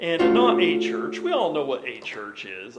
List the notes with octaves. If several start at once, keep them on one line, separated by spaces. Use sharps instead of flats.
A3 C#4 F4 F#4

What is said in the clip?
And not a church. We all know what a church is.